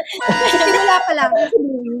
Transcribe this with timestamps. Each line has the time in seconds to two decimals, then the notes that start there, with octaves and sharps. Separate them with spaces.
0.22 B4 F5 G#5 A#5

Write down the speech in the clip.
Simula pa lang.